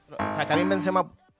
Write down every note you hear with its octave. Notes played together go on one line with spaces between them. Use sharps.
G#1
G2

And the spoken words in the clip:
O sea, Karim Benzema